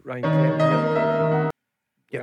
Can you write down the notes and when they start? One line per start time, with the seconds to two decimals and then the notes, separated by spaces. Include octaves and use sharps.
0.23 D#3 C#5
0.48 D#3
0.60 D#5
0.71 A#3
0.95 A#3 E5
1.20 D#3
1.32 F#5